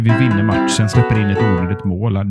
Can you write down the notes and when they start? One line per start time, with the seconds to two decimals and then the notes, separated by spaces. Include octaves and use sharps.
0.09 G3 C4 E4
0.31 E3
0.51 G3 C4 E4
0.73 F#3
0.93 B3 F#4 A4
1.15 F#3
1.35 B3 F#4 A4
1.58 B2